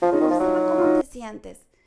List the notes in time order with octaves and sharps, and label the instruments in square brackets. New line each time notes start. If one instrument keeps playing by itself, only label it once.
[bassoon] F3 [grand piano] F4
[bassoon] C#3 [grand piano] D#4
[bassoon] D#3 [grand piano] F4
[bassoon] F3
[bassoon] F#3 [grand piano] F#4
[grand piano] F4
D#4